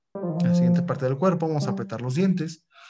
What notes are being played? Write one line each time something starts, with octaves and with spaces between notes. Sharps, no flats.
G3
F3
D#3
F3
G3